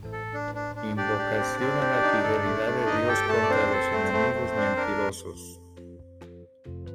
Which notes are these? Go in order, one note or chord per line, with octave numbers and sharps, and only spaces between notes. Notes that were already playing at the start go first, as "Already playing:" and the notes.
A4
D4
D4
D4
D4 G4 D5
G4
C4
C4
G4
D#4
A4
A3
A3
D#4 D#5
G4 A4 G5
A3 A4 A5
D5
C4 D4 C5
A4
A3
A3
A3
D4
D4 A#4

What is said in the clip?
Invocación a la fidelidad de Dios contra los enemigos mentirosos.